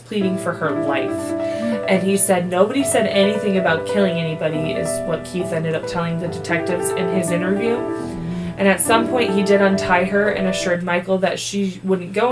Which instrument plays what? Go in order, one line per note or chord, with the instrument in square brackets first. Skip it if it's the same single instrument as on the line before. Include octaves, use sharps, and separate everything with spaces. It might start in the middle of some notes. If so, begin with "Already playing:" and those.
[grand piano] A2 G3 E4
D4
E4
E4
G4
G2 G3 E4
D4
E4
E5
D5
D5
B4
E5
A2 G3 D5
G2 D3 G3 E5
E5
D5
B4
B4
D5
E5
G2 G3 B4
B4
B4
E5
E2 B2 G3 E5
E5
D5
E5
A2 E3 G3
B4
G2 D3 G3
E4
G4
A4
G4
A4
G4
A2 E3 G3 E4
D4
E4
G4
A4
E4
E4
E2 B2 G3
G2 E3 G3 D4
E4
E4
G4
A4
D5
G2 D3 G3 E5
D5
B4
E5
D5
E3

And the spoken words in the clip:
pleading for her life. And he said nobody said anything about killing anybody, is what Keith ended up telling the detectives in his interview. Mm-hmm. And at some point, he did untie her and assured Michael that she wouldn't go